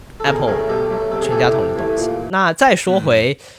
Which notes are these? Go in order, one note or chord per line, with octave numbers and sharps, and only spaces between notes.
A4
B2 G#4 A#4
F#3 A3 G#4 A#4
B2 G4 A4
F#3 A3
C3 A4
G#4
E3 A3 G4 A4
C3
E3 A3
A#2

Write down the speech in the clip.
Apple 全家桶的东西。那再说回